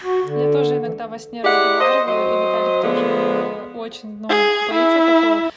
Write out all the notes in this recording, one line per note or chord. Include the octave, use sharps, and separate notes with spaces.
F#4
D3
E3
G#3 E4 G4 D5 F#5
C5 D#5
F#3 C4 C5 D#5
D3 F3 G#3 B3
G#4
E4